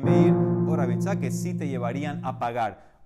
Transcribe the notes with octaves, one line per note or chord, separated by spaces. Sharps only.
A#2 E3 F3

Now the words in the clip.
Meir o Rabbi que sí te llevarían a pagar.